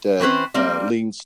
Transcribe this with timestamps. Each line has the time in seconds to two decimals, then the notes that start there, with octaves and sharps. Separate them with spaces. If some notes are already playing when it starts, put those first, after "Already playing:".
0.20 E3 C4 C#4 B4 C5
0.54 G3 A#3 C4